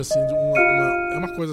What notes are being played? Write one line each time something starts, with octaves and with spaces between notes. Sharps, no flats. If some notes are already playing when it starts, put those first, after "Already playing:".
D#5
F4 G4 F5 F6 C#7 D#7